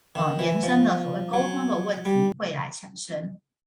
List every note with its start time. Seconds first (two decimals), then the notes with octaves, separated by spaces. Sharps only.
0.15 D#3
0.39 E3
0.63 F3
1.33 F#3
2.05 G3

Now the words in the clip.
呃，延伸的所谓沟通的问题会来产生，